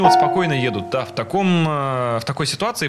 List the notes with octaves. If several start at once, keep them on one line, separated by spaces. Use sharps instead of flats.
F4 F#5 A#5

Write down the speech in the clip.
вот спокойно едут. Да, в, таком, э, в такой ситуации